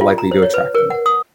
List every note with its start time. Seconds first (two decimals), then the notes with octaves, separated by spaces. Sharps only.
0.01 F4
0.18 A#5
0.31 C5
0.43 C#5
0.54 B4
0.75 A#4
0.90 F#5
1.06 D#6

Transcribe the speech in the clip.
likely to attract them.